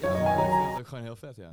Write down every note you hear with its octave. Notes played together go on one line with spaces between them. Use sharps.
F#2 C#5
D#5
D#3
G#5
F#3 A#5
A#5